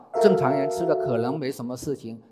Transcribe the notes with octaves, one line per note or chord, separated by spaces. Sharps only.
F#4 A4 A#4 E5 F5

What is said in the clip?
正常人吃了可能没什么事情。